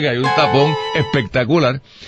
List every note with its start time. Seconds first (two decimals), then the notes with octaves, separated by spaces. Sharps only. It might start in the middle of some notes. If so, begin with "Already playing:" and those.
0.24 A4 C5 F#5 G#5
0.59 B5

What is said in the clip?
que hay un tapón espectacular